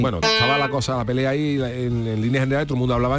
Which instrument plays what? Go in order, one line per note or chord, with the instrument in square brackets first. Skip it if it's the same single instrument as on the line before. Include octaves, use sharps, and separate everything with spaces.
[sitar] A3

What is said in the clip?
Bueno, estaba la cosa, la pelea ahí, en, en líneas generales todo el mundo hablaba